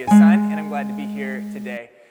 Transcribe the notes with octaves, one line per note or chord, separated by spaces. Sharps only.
G#3 G#5